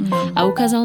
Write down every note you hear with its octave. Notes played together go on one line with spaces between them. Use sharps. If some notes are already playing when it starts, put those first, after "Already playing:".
Already playing: E3
C5 C6
A5
B4 B5
G5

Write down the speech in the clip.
no. a ukázal